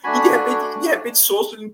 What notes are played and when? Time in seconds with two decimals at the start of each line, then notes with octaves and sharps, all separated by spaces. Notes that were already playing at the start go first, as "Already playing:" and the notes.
0.04 A3 D4 F#4 G#5 B5